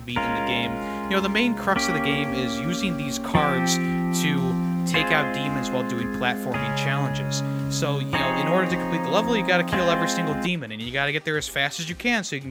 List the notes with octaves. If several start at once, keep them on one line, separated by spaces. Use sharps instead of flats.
G#3 C#4 F4 A#4
A#3 C#4 G4
F3 C4 G4
G#3 C4 F4 G#4 C5
C#3 G#3 C#4 G#4
F3 C4 D#4 G#4 C#5
G#3 C4 F4 C5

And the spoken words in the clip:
beat in the game. You know, the main crux of the game is using these cards to take out demons while doing platforming challenges. So, you know, in order to complete the level, you got to kill every single demon, and you got to get there as fast as you can so you can